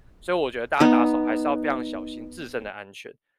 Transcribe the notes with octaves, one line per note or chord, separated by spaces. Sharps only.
B3 D#4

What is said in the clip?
所以我觉得大家打扫还是要非常小心自身的安全。